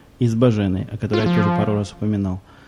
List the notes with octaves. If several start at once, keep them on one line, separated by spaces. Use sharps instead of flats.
F4
A3
F3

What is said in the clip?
и с Баженой, о которой я тоже пару раз упоминал.